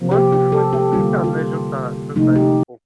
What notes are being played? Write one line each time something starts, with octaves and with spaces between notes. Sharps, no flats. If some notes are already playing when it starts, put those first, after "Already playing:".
Already playing: C3 F3 A#3
G4
G4
A4
G4
D3 G3 A#3 F4
F4
C3 F3 A3 D#4
G4